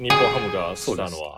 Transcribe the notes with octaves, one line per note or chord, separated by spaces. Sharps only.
G#4